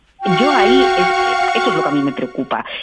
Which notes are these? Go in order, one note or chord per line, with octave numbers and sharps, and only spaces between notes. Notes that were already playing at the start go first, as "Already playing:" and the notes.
F#4 F5 G5 C#6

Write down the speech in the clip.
Yo ahí, es, eso es lo que a mí me preocupa,